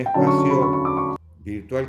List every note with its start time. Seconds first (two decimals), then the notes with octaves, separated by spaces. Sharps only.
0.06 G5
0.14 D3 F#3 C#4 A5
0.27 C#6
0.38 C#6
0.50 B5
0.62 C#6
0.73 C#6
0.85 D6
0.97 C#6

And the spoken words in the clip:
espacio virtual